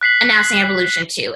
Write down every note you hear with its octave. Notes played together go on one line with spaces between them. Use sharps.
F#6 B6 C7 F#7